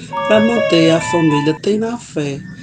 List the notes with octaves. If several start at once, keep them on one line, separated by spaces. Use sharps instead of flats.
C#5 A#5 D6
D#5
A5 B5 D7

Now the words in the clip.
para manter a família tem na fé.